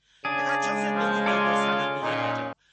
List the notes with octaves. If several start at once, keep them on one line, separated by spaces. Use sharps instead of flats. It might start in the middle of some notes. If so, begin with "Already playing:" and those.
C#3 D4 G#4
G#3
F3
F4 A4 D5 G#5
A#2 C#4 D#4